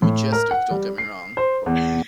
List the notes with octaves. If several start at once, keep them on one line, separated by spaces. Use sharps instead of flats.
A2
A#4
F#5
G3
C7
C5
E2